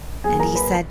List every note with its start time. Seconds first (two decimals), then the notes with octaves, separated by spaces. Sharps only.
0.24 A#2 F#3 G#4 G#5
0.40 A#4 A#5
0.55 B4 B5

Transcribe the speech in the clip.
And he said